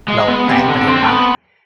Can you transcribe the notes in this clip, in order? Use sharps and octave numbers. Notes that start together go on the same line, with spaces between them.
G#3
B3
C3
D3
C4
A3
B3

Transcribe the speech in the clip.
เราแตกประเด็นได้